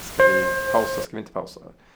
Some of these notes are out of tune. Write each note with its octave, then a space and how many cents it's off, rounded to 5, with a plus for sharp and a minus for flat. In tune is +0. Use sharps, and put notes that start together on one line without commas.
C5 +30